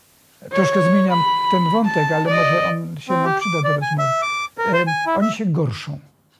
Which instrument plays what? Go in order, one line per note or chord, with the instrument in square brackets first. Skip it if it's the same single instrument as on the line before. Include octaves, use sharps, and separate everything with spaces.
[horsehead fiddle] C#5
B5
A5
D5 D#5
[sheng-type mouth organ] C4
G4
D6
D5
G#5
E5
D6
A#4
C5
G#5
E4
E5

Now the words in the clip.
troszkę zmieniam ten wątek, ale może on się nam przyda do rozmowy. E, oni się gorszą.